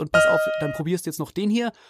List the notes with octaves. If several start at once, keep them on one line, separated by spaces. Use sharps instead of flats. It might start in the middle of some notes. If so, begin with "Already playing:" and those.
D#5 F6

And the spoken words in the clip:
und pass auf, dann probierst du jetzt noch den hier,